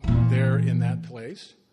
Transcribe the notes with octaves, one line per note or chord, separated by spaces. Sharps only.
A#2 E3